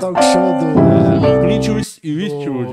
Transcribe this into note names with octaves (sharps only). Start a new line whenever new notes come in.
C4 C#5 D5 F5 F#5 A5
F2 G#2 C#3 E3 G3 E4
C2 A4 D5